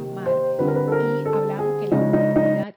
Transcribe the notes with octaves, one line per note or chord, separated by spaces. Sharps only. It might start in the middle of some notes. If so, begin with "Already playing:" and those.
Already playing: C3 D#3 A#3
C5
D3 G3 C4 B4
A#4
B4
A4
A#4
A4
G#4
C#3 F3 G#3 C#4 D#4
D#4
D#4